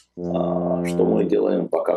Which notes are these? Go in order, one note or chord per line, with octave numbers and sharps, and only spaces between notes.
F2